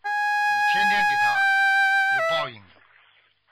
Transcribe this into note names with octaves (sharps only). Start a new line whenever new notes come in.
G#5
G5
E5